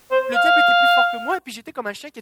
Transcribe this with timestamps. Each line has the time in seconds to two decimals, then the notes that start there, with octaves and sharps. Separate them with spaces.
0.11 C5
0.35 F5